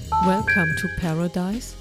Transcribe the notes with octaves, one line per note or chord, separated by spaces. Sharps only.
A5 E6
G6 G#6 D7